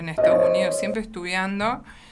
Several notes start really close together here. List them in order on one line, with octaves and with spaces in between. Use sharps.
D#5 C5 C#5